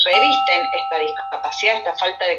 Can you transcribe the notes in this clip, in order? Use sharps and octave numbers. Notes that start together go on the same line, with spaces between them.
G5 E6 F7